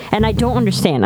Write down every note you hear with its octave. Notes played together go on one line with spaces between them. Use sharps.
C#2 G#2 D3 G#3
C3 F3 F#3